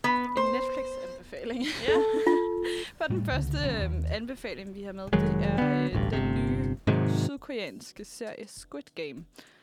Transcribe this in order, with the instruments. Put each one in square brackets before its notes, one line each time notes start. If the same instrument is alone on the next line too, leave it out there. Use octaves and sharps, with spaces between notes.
[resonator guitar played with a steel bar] B3
C5
[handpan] A4
[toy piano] F4
[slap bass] A2 G3 A3
C#2 D3
D#1 C2 D3 C#4
D#2
[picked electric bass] F1 D#3 F#3 G#3
D3 B3
D1 A1 G2
G1 C3
G#2 C3 D#3 F#3